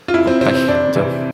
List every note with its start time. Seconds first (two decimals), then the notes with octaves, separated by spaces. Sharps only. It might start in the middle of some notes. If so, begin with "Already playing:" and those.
0.08 F4
0.14 F2 E4
0.27 C4
0.41 C3 E3 C4
0.55 C4
0.68 F2 D4
0.96 C3 E3